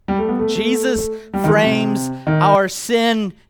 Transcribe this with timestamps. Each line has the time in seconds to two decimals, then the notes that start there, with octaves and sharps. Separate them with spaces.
0.08 G3
0.19 A3
0.29 B3
0.39 A3
0.56 A3
1.34 G3
1.44 D#3
1.48 E3
1.64 C3
2.27 D#3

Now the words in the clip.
Jesus frames our sin